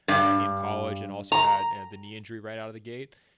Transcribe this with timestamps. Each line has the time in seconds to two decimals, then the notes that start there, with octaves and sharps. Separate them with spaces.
0.08 G2
1.32 A#5